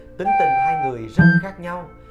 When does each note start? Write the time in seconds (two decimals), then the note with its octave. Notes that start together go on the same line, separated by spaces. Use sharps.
0.25 G5
1.19 E3 F3 G6